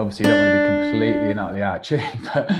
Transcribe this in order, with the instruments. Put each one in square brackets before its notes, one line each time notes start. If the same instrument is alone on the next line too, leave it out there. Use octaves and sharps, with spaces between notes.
[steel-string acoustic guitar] D4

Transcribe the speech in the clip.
Obviously, you don't want to be completely and utterly out of tune, but